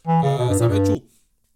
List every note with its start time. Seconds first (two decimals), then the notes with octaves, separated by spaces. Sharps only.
0.07 E3
0.23 C#3
0.38 B2
0.49 G2
0.60 A#2
0.69 G2